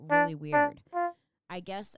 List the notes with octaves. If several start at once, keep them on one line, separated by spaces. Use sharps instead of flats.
D4
D4
F4